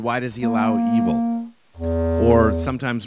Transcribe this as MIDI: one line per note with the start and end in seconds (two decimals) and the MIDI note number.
0.43 1.45 58
1.77 2.71 40